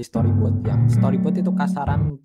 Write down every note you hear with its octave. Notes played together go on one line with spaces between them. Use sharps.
G2 C#3 A3 B3
D1 G2 A#2 C#3
F#3 A3
D#2 G#2 D3 E3